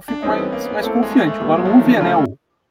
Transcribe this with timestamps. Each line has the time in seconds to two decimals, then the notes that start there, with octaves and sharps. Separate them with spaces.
0.08 D4
0.22 E3 G3 C4 C#4 D#4
0.38 B3
0.52 A#3
0.66 B3
0.80 A3 A#3 C4 E4 A4
1.03 G#3
1.11 A3
1.27 A3
1.41 A#2 G3 A3 B3
1.56 G#3
1.65 F3
1.70 F#3
1.79 D#3
1.86 D3
2.00 C#3 A3 C#4 F4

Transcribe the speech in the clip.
fico mais, mais confiante. Agora vamos ver, né, o